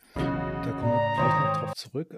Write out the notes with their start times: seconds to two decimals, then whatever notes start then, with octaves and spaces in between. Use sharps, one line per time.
0.16 E1 B1 E2 C#3 F#4 D#5
0.83 A2 D5 A#5
1.18 G#2 D#3 E3 C5 C#5 G5 D#6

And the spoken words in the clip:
Da kommen wir gleich noch drauf zurück.